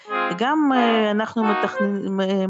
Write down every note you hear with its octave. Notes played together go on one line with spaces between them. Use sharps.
G#3 C4 F4 G#4
B3 D4 F4 G#4
A#3 D#4 F#4 A4
C5